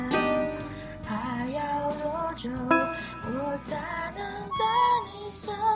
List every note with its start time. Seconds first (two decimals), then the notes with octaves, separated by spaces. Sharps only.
0.11 D4 D#4 G4 D#5
2.71 E4 E6 G#6 D#7
4.51 C#6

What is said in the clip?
还要多久我才能在你身